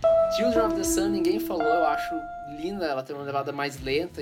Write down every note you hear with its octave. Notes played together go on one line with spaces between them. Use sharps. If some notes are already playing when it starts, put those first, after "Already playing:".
E5
E4
F5